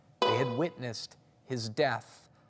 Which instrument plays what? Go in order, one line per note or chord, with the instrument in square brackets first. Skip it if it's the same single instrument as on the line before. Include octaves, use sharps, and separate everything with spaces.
[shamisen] B4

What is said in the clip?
they had witnessed his death,